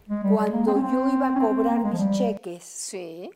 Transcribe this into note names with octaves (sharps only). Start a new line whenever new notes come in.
G#3
G3
G#3
A#3
C4
C#4
C4
C#4
C4
A#3
G#3
F3
G3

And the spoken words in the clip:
cuando yo iba a cobrar mis cheques Sí.